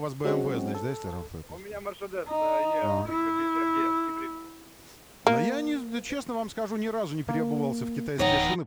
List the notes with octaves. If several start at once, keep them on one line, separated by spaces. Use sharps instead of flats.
F#3 G#3 C4 C#4 F#4
A4
D#4
E4
A#3
A#3
D1 E2 D#4 C#5 F#5 G5